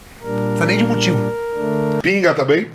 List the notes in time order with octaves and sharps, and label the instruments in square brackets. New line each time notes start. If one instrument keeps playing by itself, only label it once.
[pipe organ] A#2 G3 D4 A#4
D3 A3 D4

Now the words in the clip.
Precisa nem de motivo. Pinga também?